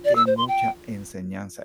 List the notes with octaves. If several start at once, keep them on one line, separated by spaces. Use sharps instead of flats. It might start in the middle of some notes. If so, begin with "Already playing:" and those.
D5
E6
C5
C6
G5